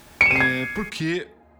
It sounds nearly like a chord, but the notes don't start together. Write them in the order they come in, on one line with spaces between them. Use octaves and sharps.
C#7 E7 D#7 C7 G#6